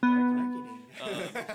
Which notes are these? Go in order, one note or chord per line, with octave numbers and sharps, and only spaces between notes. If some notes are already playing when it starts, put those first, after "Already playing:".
B3